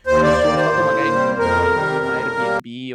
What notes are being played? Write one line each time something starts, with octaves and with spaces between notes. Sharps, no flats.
D#2 C5
D5
D#3 A#3 D5
C5
A2
A#3
G3
F2 A#4
C3 D#3 G3
A2
G3 A#3